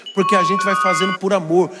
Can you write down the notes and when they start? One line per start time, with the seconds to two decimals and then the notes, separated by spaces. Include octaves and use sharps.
0.06 F#7
0.20 C#6
0.39 D7
0.59 F#6
0.71 D#6
0.86 C7
1.01 F#7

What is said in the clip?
porque a gente vai fazendo por amor.